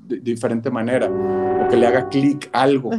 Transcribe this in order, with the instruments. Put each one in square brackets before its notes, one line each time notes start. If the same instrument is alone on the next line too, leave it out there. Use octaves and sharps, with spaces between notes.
[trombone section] A1 G2 G3 F#4